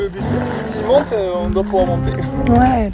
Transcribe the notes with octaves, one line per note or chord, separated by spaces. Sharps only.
D2 G2 A3 B3
F3
G#3
G2 C3 C4
F#1 D2 G#2 C#3 C4 C#4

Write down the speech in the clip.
le but. S'ils montent, euh, on doit pouvoir monter. Ouais,